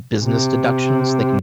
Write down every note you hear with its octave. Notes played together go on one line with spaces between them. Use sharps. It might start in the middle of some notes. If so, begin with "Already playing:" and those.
C3